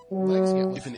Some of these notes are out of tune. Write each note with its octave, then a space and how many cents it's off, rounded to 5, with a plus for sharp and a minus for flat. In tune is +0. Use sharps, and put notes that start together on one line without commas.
F#3 +30